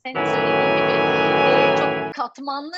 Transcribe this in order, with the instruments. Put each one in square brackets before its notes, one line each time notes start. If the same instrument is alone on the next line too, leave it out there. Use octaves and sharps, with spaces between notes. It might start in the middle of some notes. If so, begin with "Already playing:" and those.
[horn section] F#2 A2 D#3 E3 F#3 G#5